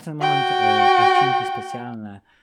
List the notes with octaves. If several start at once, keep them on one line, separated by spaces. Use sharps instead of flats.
F#4 G5